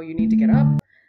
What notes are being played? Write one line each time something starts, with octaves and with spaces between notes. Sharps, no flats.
A3
D3